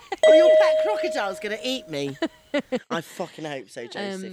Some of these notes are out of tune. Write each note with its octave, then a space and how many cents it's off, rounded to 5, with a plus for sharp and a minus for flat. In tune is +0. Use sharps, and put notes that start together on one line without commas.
D#5 +10